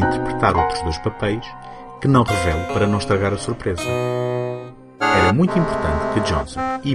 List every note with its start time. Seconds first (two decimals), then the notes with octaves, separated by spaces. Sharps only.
0.01 B2 C4 D#4 G5 A#5 F#6
0.55 A#4 F#5 G#5 A#5 C6
2.28 B4 C5 F5
2.69 C#3
3.78 B2 D#4 D#5
5.01 A2 D4 G#4 C#5 F#5 F6
5.47 C3 G#3 A3
6.57 C4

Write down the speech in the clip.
interpretar outros dois papéis que não revelo para não estragar a surpresa. Era muito importante que Johnson e